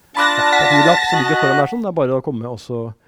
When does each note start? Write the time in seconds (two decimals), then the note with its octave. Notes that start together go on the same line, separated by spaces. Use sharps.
0.17 D4 F4 A5 B5 D6 F#6 A#6
0.52 F#5 B6
1.13 F#4 D#5 F#6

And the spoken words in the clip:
ja, papirlapp som ligger foran der. sånn. Det er bare å komme og